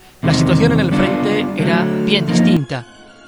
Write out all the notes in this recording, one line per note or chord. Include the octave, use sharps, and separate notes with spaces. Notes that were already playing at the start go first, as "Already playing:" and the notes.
E2 C3 D#3 G#3
G3 B3 D4 F4
D3 F#3 A3
F3 A#3 D#4